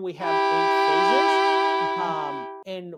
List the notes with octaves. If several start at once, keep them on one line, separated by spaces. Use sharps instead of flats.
E4 G4